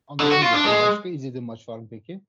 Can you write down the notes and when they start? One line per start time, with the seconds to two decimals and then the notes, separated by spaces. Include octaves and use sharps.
0.20 D3
0.31 F#4
0.42 F4
0.54 D4
0.65 G#3